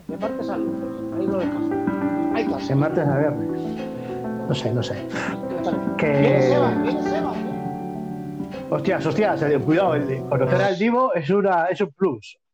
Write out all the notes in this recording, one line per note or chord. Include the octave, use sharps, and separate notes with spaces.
G3
C4
A2
A2
G3
C4
A2
A2
G3
D4
A2
G4
G3
D4
A2
G4
G3
D4
E3
F#4
G3
D4
E3
F#4
A3
C4
B2
F#4
A3
C4
B2
F#4
C4
E4
G3
G3
C4
E4
G3
G3
A3
D4
F#3
G4
A3
D4
F#3
G4
F#3
A3
D3
D3
F#3
A3
D3
D3
G3
C4
A2
E4
G3
C4
A2
E4
F#3
B3
C3
C3
F#3
B3
C3